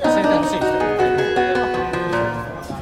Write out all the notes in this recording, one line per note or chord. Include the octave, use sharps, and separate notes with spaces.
B3 D#4
D4 D#4
D#4
D#4 F#4
B3 G#4
B3 F#4
F#4 G#4
B3 F#4
B3
F3
F3
A#2